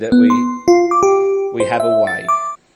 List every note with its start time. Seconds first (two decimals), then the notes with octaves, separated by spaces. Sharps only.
0.12 B3
0.30 C6
0.68 F4
0.91 D6
1.03 G4
1.60 C5
1.80 E5
2.07 A6
2.29 D6